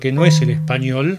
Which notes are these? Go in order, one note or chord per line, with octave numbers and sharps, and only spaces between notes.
D#3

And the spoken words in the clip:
que no es el español.